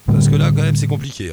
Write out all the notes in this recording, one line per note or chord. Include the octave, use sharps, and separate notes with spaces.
A2 D3 G3 A3